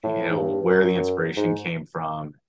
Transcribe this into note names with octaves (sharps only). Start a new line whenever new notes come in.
A2
G#2
G2
F#2
G#2